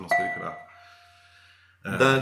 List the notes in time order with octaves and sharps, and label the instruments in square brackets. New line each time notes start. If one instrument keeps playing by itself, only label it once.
[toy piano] F5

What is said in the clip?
man skulle kunna... Där,